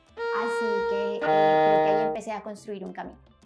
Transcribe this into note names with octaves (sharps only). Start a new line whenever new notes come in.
A#4
D#3